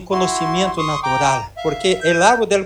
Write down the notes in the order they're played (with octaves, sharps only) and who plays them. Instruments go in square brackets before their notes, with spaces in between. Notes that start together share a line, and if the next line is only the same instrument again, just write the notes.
[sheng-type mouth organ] E4 F#4 [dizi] C6
[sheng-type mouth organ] C6 C#6 D#6
[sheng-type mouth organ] G5 D6 [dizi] A#5
[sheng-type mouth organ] E5 [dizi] F5
[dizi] G6